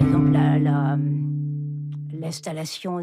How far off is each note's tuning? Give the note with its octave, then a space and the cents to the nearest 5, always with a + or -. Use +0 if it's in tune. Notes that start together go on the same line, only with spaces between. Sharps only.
D3 +0 C4 +0